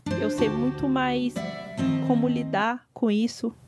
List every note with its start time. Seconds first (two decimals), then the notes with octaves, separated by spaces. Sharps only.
0.06 D4 C5
0.38 D2 F#4 G4 A5
1.36 G3 D5 E5 F#5
1.77 D#3 C4 D#5 A5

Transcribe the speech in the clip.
Eu sei muito mais como lidar com isso.